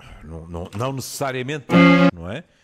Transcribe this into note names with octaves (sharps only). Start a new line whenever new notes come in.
F3 C#4